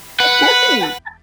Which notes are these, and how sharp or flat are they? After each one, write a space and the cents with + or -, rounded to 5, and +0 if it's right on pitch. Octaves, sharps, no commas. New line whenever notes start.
B4 +0 F#5 -5